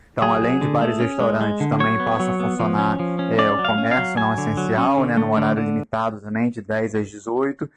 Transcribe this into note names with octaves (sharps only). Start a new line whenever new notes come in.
F#3 G#4
F#3
D3
A3
C#4
G#3
G#3
D3
F#3 C#5
B3
F#3
B3
F3
C#4
F3
C#4
C#4 D5
F#3
F5
C#4
F5
F#3
F#3 G#5
D3
F#3
C#4
D3
A3
D3
D3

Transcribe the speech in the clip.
Então, além de bares e restaurantes, também passam a funcionar é, o comércio não essencial, né, no horário limitado também, de 10 às 18.